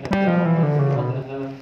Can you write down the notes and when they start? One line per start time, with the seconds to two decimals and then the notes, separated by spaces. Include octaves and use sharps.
0.11 G3
0.27 F3
0.45 E3
0.63 D3
0.79 C#3
0.96 B2